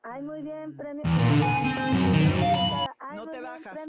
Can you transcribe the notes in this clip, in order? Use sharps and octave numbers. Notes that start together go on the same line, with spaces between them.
E2
A#2
D3
G#5
C4
C5
F#2
D#3
F#2
F5
B5